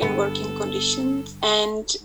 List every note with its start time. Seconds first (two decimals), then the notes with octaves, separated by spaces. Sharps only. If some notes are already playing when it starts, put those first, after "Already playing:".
0.02 G2 D3 B3 A4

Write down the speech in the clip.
and working conditions. And